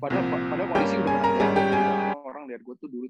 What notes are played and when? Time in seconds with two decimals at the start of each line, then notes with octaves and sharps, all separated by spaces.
0.10 C2 A#2 F3 C4
0.75 G2 G3 A#3 C#4 G4 G5
1.07 G#4 G#5
1.24 A#4 A#5
1.40 G#1 G#2 G3 C#4 G#4 G#5
1.56 G4 G5
1.72 G#4 G#5